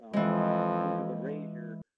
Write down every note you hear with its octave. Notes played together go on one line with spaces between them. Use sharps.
F2 E3 G#3